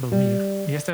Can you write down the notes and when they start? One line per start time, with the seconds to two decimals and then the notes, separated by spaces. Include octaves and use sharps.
0.12 G3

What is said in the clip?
dormir. Y esto